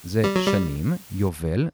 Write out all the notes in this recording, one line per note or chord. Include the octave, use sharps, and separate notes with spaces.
G3
F#3
G3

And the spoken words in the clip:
זה שנים, יובל